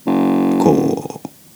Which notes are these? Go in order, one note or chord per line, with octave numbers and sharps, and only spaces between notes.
F#1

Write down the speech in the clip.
こう